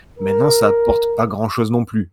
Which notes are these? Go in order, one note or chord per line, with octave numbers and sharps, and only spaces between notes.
A#4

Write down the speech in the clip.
Maintenant, ça apporte pas grand chose non plus.